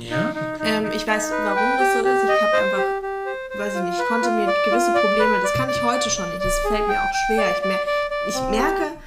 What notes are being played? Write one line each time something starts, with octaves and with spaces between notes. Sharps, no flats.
D#4
D#4
D#4
D#4
D#4
B4
G5
G4
G4
D#5
C5
G4
G4
C5
C5
F4
B4
F4
D5
F4
D5
B4
D5
D5
D5
D5
D5
G#4
G5
G5
D5
D5
D5
D5
C4
G4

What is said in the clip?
Ja. Okay. Ähm, ich weiß, warum das so ist. Ich habe einfach, weiß ich nicht, ich konnte mir gewisse Probleme, das kann ich heute schon nicht. Das fällt mir auch schwer. Ich, mer ich merke,